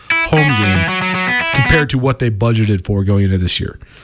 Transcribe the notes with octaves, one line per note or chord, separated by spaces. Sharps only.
E4
C#4
B3
F#3
E3
F#3
F#3
F#3
B3
E4
C#4
B3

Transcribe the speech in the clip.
home game compared to what they budgeted for going into this year.